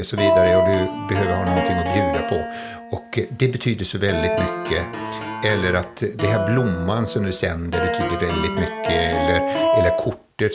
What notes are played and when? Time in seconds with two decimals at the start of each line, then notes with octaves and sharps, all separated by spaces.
0.18 E4
0.46 E4
0.73 D4
1.15 A#3
1.46 C#4
1.56 A#3
1.86 C#4
2.13 A#3
4.08 A3
4.37 F3
4.65 A#2
4.93 A2
5.21 A2
5.49 A#2
6.19 E3
7.73 A#3
8.00 F3
8.29 G3
8.57 A3
8.85 A#3
9.12 C#4
9.55 E4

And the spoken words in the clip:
och så vidare och du behöver ha någonting att bjuda på. Och eh, det betyder så väldigt mycket. Eller att det här blomman som du sände betyder väldigt mycket. Eller, eller kortet